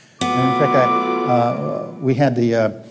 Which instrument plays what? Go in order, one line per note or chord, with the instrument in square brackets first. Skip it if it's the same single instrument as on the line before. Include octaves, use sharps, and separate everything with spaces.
[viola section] F#3 A3 F4 [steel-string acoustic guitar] B3 [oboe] D6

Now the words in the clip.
Matter of fact, I, uh, we had the, uh,